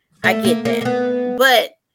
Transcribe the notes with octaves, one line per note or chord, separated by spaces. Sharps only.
A3
A#3
A#3
A#3
B3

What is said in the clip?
I get that, but